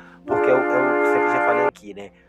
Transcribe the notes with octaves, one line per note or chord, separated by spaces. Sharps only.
D4 F4 G#4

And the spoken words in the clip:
porque eu, eu sempre já falei aqui, né?